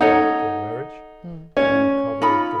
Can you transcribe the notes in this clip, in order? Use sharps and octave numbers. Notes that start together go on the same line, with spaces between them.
D#4 A4 C#5 F#5
C#4
D#4 F4 B5